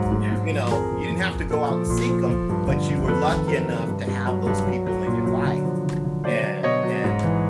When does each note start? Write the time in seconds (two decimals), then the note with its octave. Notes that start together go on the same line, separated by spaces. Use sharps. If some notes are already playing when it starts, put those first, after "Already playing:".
Already playing: G#2 F#3
0.11 G#2
0.32 G#2
0.51 F3
0.71 F2 G#4 A#4
0.92 F3
1.10 F2
1.30 F3
1.50 A#2 A4
1.70 F3
1.90 A#2
2.09 F3
2.29 F3
2.49 G2
2.68 D3
2.89 D3
3.08 F2 A4 B4
3.28 D#3
3.47 F#3 A#4 C5
3.68 C3
3.88 G2
4.07 G2
4.27 F#3
4.46 G2
4.66 F#3
4.87 F#3
5.06 A#2
5.26 F#3
5.45 D3
5.65 F3
5.84 D3
6.04 D3
6.24 F#3 C5 D5
6.43 F#3
6.63 B2 C#5 D#5
6.83 F#3
7.04 G#2
7.23 E3